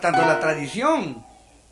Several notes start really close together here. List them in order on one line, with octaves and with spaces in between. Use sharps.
F#5 F4 E5 A#4